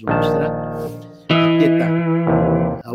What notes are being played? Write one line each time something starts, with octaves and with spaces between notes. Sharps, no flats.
A#1 D#3 A5
E3 D#5 E5
D#2 C3